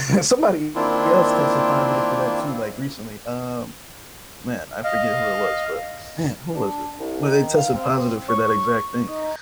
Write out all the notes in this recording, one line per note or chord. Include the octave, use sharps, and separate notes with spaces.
D#3 A#3 C4 D4 E4 F4
D#5 F5
D4
C2
D#3
F5
C4
C#6
D#4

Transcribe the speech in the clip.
somebody else tested positive for that too, like recently. Um, man, I forget who it was, but man, who was it? But they tested positive for that exact thing.